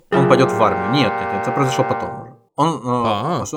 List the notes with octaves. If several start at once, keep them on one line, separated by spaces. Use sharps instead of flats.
A#2 F#3 F4 G4 G#4 E5 A5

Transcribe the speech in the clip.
Он, он пойдет в армию. Нет, нет, нет, это произошло потом уже. Он, а -а.